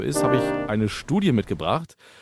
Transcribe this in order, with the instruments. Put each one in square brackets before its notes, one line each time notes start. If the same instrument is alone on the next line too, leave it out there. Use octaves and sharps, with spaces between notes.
[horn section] C3 D#3 A#3 D4 [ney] G4